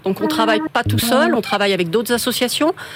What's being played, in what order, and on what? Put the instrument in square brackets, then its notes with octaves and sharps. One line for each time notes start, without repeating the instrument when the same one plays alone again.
[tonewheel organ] D#4
G#2
A#3
G5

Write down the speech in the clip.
Donc on travaille pas tout seul, on travaille avec d'autres associations,